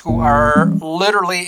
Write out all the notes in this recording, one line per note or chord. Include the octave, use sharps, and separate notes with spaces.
F#1 A#2
E3 G3 G#3 C#4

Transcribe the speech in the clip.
who are literally